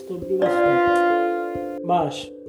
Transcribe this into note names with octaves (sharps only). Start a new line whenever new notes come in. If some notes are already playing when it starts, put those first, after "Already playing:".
F4 D5 F5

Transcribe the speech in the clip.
sobre o assunto, mas,